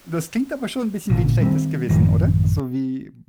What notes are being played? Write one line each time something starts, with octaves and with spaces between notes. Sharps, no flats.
G#1 A#2 D3
D#3 G3 C4
A1 F#2 D#3 F3